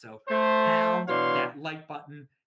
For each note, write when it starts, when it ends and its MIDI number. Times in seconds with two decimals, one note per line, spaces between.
0.29 0.99 57
0.29 0.99 72
1.08 1.45 47
1.08 1.45 52
1.08 1.45 62
1.08 1.45 73
1.08 1.45 77
1.08 1.45 84